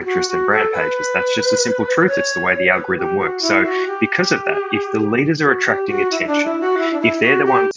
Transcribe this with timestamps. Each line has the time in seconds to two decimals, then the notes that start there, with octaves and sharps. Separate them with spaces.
0.01 G4
0.05 F#4
0.27 F#4
0.51 A4
0.72 B4
1.98 B4
2.07 C#5
2.74 B4
2.97 G4
3.19 F#4
3.41 E4
3.64 F#4
3.86 G4
5.43 F#4
5.65 G4
5.88 F#4
6.11 E4
6.22 E4
6.27 D4
6.44 E4
6.60 F#4
6.78 E4
6.93 D4
7.00 E4
7.17 E4
7.23 F#4
7.45 G4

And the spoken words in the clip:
interest than brand pages. That's just a simple truth. It's the way the algorithm works. So, because of that, if the leaders are attracting attention, if they're the ones